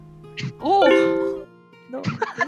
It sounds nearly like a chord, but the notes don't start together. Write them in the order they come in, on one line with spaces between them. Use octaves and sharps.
C5 E4 G4